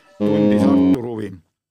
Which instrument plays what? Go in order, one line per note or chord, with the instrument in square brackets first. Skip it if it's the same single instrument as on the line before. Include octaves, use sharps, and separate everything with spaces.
[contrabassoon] G#2
F#2